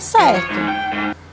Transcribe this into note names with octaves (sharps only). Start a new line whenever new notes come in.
F3
C#5
G#2
G5
G#2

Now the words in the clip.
certo.